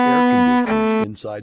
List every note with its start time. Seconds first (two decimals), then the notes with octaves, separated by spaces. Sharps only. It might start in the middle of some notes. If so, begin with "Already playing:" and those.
Already playing: B3
0.68 A3